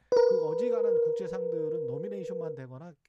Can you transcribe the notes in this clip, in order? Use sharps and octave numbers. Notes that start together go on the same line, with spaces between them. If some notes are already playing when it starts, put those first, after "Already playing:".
A#4 B4